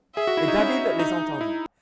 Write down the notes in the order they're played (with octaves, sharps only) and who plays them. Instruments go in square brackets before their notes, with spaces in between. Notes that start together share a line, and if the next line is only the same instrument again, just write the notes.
[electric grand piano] G#4 [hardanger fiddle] E5
[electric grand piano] F#4
E4
D#4
C#4
D#4
E4